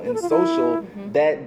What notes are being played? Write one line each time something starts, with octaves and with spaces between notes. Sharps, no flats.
B4
A4
F4
E4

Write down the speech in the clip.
and social, that